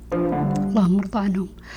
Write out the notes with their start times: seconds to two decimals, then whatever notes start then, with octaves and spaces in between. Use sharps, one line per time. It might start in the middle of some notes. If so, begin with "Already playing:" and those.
0.12 F3 D4
0.32 D3
0.43 G3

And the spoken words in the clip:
اللهم ارضى عنهم.